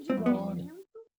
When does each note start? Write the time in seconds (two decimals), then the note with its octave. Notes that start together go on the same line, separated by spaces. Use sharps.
0.10 C4
0.17 F2
0.26 B3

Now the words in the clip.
digo que, que é lento